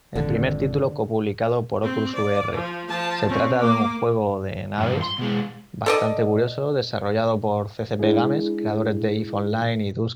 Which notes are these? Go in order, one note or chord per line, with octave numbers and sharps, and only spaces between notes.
G#1 F2 D3
C4
D5
F3
F3 A5
C4 C#4
A#3 D6
G2 F3
C6
B2 G#3
A4 D5 D#5
G#3 D4 E4 G#4